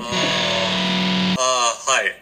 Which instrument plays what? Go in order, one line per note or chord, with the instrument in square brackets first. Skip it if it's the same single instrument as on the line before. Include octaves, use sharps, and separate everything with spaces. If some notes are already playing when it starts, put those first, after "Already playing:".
[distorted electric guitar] F#3 E4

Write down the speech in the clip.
あーあーはい。